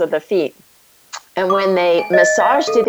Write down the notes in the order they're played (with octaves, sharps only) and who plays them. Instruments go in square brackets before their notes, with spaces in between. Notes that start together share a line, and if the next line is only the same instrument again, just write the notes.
[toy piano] D6
G#5
D#5
F5
A4